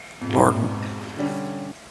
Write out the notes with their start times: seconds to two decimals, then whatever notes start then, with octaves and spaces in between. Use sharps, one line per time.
0.21 F2 G#2 B2
1.17 D3 G3 C#4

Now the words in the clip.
Lord,